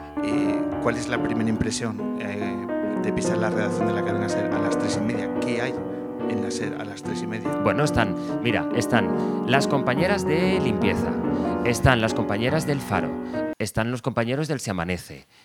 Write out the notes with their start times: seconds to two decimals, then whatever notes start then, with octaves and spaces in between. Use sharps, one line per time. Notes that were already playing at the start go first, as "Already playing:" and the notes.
Already playing: D2
0.17 D4
0.31 D3 F#3 D4 F4
0.45 D#4
0.72 D2
1.14 D3 F#3 D4 F4
1.57 B2
1.99 G#3 B3
2.41 B2 F4
2.69 D#4
2.83 G#3 B3
2.96 F#3
3.24 G#1 F3
3.52 B3
3.67 G#2 D#3
3.81 F4
4.08 G#1 F4
4.30 D#4
4.51 G#2 D#3 D4
4.72 B3
4.93 B1 D4
5.14 B3
5.34 B2 A#3 D4 D#4 F#4
5.55 D#4
5.77 B1
6.18 B2 A#3 D4 F#4
6.62 D3
7.03 F3 B3
7.45 D3 D4
7.87 F3 B3
8.28 D3 D#4
8.49 D4
8.70 G#3 D#4 F#4
8.92 A#3
9.02 G#3
9.10 D3 F#3
9.20 G#3
9.55 G#3 D#4 F#4
9.97 F1 F#3
10.26 F#3
10.39 D#2 D3 F#3 B3
10.53 G#3
10.81 F1 A#3
11.02 B3
11.23 D#2 D3 F#3 B3 D4
11.45 F4
11.65 B1
12.07 B2 F#3 D4 G#4
12.49 B1
12.92 B2 F#3 D4 G#4
13.34 A#2 D#4